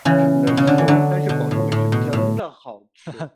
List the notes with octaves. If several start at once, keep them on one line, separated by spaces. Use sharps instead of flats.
C#3 E3
B2
C#3
D3
E3
D3 F#3
B2
A2
A2
B2
A2